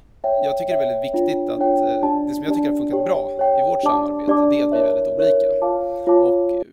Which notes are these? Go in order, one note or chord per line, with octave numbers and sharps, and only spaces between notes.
C#5 E5 G5
C#5 E5 G5
D4 F4 C#5 G5
D4 F4 C#5 G5
D4 G4 D5 A5
D4 G4 D5 A5
G4 C#5 G5
G4 C#5 G5
D4 G4 D5 A5 D6
D4 G4 D5 A5 D6
E4 A#4 C#5 E5
E4 A#4 C#5 E5
F4 C#5 F5 A5 D6
F4 C#5 F5 A5 D6